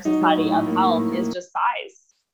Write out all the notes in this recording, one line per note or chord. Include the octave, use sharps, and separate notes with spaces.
F#3 D#4
F#3
A2
A2
A#3
A#3
A2
A#3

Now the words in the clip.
society of health is just size.